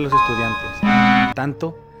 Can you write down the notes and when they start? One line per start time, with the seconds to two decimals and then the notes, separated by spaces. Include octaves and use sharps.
0.12 G#5 C6 D#6
0.83 B2 G#3 B3 C4 F#5 B5